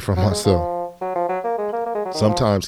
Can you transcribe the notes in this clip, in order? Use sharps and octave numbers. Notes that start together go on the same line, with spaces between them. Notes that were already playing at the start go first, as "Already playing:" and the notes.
F#3
G#3
F3
F#3
F3
F#3
A#3
G#3
A#3
A#3
G#3
F#3
D#3
F3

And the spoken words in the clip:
from myself. Sometimes